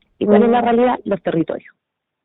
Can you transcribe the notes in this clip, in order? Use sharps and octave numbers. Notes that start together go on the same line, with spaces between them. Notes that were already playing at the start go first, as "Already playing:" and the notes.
G#3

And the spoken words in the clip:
¿Y cuál es la realidad? Los territorios.